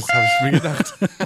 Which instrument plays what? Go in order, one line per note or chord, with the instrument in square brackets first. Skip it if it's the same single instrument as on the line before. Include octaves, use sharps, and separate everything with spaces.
[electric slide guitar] F5